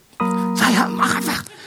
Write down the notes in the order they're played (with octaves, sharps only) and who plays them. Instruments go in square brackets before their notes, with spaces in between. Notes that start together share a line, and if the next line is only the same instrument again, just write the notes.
[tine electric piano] F#3 A#3 A#4 A#5 B5 D#6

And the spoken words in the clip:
Sei, mach einfach.